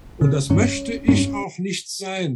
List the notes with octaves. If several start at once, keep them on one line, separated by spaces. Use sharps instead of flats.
C#3
G2 C#4
G2 C#4